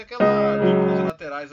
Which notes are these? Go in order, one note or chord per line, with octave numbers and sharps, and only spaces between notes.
C#2 D#5
C#3 F#3